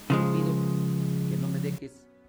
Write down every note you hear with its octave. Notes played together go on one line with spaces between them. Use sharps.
C#3 F3 G#3